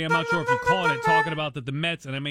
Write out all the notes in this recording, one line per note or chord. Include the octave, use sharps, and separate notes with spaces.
A#4
A#4
B4
B4
A#4
A4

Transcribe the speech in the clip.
I'm not sure if you caught it, talking about that the Mets, and I may